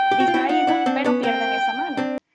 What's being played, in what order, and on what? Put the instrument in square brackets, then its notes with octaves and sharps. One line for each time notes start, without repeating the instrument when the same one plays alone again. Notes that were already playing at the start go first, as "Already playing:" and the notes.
Already playing: [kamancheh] G5
[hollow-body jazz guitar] G4
F#4
F4
E4 F#4
[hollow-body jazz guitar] D#4 F4 [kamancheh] F#5
[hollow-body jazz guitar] D4 E4
C4 D4
B3 C#4
[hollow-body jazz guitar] A#3 C4 [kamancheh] G5
[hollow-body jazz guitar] C4 D4